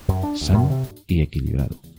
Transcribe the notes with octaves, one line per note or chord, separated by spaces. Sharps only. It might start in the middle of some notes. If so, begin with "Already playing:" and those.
F#2
D4
D2
F#2
C3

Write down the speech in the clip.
sano y equilibrado.